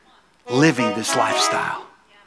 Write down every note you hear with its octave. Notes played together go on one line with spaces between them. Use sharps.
B3
B3 D#4
C#4 E4
C#4 E4
D#4 F#4
E4 G#4